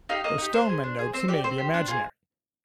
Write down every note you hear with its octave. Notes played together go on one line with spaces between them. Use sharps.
D#4 G4 F5
A#3 D#5
D#4 G4
D4 C5
G#4
D4
G#4
C4 C5
G4 D5
C4 C5
G4
D4
F4 G#4